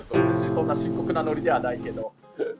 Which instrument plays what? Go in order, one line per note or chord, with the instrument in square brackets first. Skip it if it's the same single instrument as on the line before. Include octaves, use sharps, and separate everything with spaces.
[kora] A2 C3 F3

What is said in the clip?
別にそんな深刻なノリではないけど、